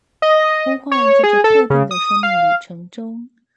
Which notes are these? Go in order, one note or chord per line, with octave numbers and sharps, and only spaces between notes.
D#5
C#5
G#4
A4
C#3
D#6
F5